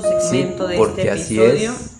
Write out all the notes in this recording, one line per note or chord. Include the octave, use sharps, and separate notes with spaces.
F3 D#5
G#3
G#2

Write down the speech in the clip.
segmento de este episodio.